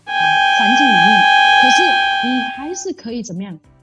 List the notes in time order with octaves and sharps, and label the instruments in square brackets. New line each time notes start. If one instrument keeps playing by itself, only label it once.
[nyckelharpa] G5 G#5